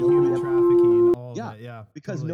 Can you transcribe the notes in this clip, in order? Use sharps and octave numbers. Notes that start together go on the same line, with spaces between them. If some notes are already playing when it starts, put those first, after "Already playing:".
Already playing: F3
C4
C4
F3
F3
F3
F4